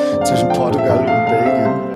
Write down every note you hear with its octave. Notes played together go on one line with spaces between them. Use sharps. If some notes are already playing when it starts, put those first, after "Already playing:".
Already playing: D3 C4 D5
E1
F5
F3
A3 G5
A#1
E5
A#1
A3 F5
C2 F5
C4 E5
G3 C5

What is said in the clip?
zwischen Portugal und Belgien.